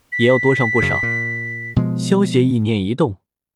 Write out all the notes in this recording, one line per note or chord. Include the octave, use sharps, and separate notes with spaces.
B6
F#2 C#3
A#2
B2 F3 G#3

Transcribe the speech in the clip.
也要多上不少。萧协意念一动，